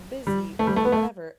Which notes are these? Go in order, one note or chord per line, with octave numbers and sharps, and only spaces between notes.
G3
A3
G3
A3
B3
A3